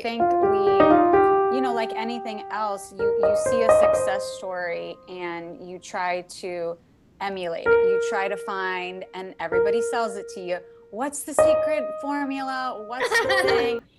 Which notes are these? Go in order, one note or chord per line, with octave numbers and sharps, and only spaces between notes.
F4
G4
G4
D#4
F4
G4
A#4
D#5
C5
D#5
D#5
C5
A#4
A#4
D#5
C5
G4
A#4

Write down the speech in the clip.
I think we you know like anything else you you see a success story and you try to emulate it. You try to find, and everybody sells it to you. What's the secret formula? What's the thing?